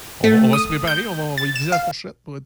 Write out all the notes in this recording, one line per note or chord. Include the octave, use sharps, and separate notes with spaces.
A3
D#6
G6
A6
E7
F5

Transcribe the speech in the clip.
on, va, on va se préparer, on va, on va aiguiser la fourchette pour être